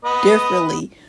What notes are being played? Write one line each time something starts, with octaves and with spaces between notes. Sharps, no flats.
B3 B4 D#5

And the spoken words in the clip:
differently.